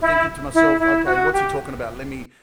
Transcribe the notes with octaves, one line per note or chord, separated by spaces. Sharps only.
E4
E4
E4
F#4
G4